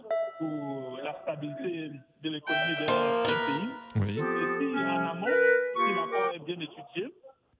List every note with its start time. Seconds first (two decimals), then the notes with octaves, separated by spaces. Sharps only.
0.11 E5
2.47 E5 G5
2.88 F3 A#3
3.25 A#4 B4
4.16 F3 B3 C4 F4 G4 A4
4.73 C3 F3 G3 C#4
5.26 A#4 B4
5.75 A#3 F4 G4 C#6
6.12 A#4 G5 D6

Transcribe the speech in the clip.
pour la stabilité de l'économie d'un pays. Oui. Et si en amont, si l'accord est bien étudié,